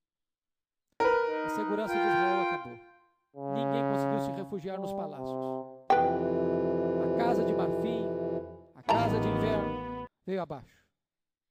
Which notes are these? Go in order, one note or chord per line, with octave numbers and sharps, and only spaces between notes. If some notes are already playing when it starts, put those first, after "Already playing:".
A#4 B4
D#4
F4 G5
C#3
G3
C3
F2 C3 E3 B4 G5
A1 D#2 B3 E4 A5 A#5